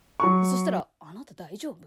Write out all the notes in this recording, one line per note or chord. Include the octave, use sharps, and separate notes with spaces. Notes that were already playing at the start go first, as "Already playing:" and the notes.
F#3 C#6